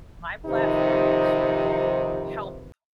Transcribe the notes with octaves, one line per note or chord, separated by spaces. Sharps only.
C3 D#3 F3 D#4 G4 B4